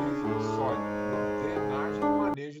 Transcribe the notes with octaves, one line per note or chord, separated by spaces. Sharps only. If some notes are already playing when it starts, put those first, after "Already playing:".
Already playing: C#3 D4
A2 G#4
G#2 C#5
G#3
G#4
D4